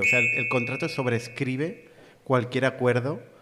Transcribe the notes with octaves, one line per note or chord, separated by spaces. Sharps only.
C#7 D#7 E7